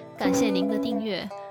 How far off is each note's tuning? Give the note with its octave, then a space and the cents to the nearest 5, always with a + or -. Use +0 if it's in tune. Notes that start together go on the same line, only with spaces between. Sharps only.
C#4 +0 B4 +0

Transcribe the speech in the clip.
感谢您的订阅，